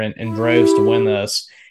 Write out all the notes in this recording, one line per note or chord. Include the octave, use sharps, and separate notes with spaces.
E4
G4